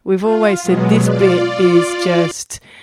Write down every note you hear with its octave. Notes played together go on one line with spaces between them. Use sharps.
F4
B2 F#3 G#3 B3
F4 D5